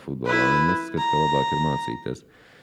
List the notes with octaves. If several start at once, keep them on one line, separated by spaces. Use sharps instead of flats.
E4 B4
A#5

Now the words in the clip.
futbolā. Viņi uzskata, ka labāk ir mācīties.